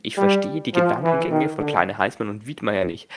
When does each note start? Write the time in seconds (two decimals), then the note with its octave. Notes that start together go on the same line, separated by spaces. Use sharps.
0.17 G3
0.74 F3
1.03 E3
1.31 D#3
1.60 D3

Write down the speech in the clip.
Ich verstehe die Gedankengänge von Kleine Heißmann und Wiedmeier nicht.